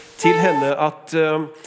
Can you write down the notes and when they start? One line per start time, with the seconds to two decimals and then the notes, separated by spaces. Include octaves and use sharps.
0.23 A4